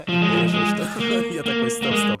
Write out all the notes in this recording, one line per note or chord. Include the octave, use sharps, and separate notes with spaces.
F3
G#3
F3
G#3
A#3
A#3
A#3
G#3